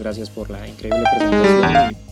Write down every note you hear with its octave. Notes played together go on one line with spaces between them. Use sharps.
E5
G5
D#4
G#3
G3
E2
F5